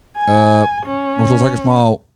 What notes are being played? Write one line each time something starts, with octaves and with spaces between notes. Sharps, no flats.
G#5
C#4